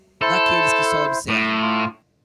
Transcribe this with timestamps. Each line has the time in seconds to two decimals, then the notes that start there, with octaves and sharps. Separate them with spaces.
0.22 E4 A4 C5
1.28 A2
1.62 F4